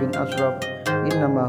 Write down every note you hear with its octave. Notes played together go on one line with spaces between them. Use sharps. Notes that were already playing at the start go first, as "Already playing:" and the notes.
Already playing: G2 F3
F5
G5
F5
D#5
G#2 D#3 C5
G#4